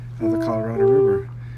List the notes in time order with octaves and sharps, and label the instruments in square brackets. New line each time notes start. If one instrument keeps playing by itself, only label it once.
[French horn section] E4
G4